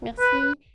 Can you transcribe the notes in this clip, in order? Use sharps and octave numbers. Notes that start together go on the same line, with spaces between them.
B4